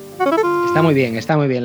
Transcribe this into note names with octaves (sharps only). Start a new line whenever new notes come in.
F#4
C#4
E4
A4
F4